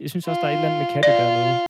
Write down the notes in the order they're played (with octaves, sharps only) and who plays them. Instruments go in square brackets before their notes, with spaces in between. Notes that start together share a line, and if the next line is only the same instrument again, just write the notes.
[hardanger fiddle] F4
[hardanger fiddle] F4 [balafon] D5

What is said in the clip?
jeg synes også, der er et eller andet med katte dernede.